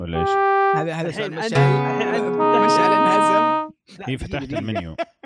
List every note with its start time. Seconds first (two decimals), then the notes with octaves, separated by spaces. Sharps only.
0.16 G4
1.55 C#3 B3
2.40 D#4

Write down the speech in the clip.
ولا إيش؟ هذا هذا سؤال مشعل. الحين مشعل انهزم. هي فتحت المنيو.